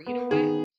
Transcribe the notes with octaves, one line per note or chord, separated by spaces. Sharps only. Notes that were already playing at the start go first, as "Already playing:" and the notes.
B3
D#3 G#4